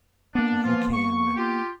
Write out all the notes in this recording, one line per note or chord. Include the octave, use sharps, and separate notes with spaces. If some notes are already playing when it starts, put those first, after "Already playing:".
A#3 B3 D4
E3 F3 F4
C#6
F4 G4